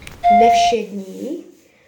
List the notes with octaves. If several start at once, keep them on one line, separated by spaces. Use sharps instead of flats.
F5